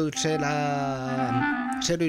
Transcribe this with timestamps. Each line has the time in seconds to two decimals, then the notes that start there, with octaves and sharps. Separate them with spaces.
0.15 C4
0.24 B3
0.30 C4
0.44 C4
1.06 B3
1.17 C4
1.23 B3
1.28 C4
1.40 D4
1.52 B3
1.67 C4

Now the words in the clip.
dut zela 0